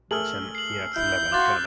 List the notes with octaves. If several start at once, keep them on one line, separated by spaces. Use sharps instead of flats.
A3 G#4 A#4 E6 F6 F#7
C7 F#7
E4 G6
F#4 F5 C6 D6 F#6 A6